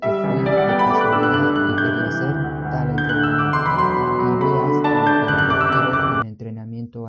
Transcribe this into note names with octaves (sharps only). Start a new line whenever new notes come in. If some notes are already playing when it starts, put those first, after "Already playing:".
G3 E5
A1
G3 D5
F#5
B3 G5
B5
A3 D6
F#6
G2 E6
F#6
G2 F#6
G2 F#6
C3 G6
E3
D2
D2
D2
D3
G6
D3 F#6
E6
D2
D6
E1 C6
B5
F#3 C6
B2
F#3
A3 B5
D3
D4 A5
D4 G6
F#1 F#6
F#6
C3 D6
E6
F#1 F#6
F#1 D6